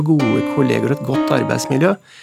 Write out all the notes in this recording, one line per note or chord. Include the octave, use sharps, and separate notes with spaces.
C4 D4
C#4 D#4